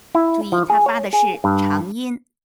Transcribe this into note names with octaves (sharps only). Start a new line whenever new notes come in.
E4
F3
G#4
C#5
G#4
G2